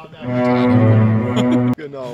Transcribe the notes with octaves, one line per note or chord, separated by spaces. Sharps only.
B2
A2
B2